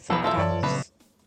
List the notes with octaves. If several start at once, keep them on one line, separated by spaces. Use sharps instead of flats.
B1 E2 A4 B4
F4 A4 E5
F#2 C#5 D5 A5
F#2
A#1 C#3 F#3 A3 C4 B4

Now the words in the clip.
são carros